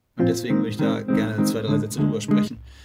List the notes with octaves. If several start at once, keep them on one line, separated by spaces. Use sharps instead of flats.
A#2 F3 C4 F4
D#3 G#3 C4
D#3 G#3 C4
D#3 G#3 C4
D#3 G#3 C4
D2 D3 G#3
D2 D3 G#3
D3 G#3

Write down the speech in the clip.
Und deswegen würde ich da gerne zwei, drei Sätze drüber sprechen,